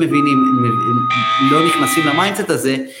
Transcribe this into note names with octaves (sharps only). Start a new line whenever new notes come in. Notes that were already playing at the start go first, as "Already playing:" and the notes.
D#6
E5 G5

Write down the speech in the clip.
מבינים, לא נכנסים ל mindset הזה,